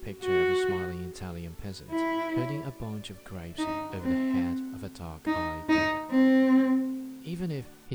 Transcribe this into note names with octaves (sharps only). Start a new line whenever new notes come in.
F#4
E4
D#4
C4
D#4
D#4
C4